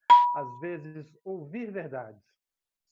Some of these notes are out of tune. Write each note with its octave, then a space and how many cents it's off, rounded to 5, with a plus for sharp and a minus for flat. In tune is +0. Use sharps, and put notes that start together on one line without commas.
B5 -30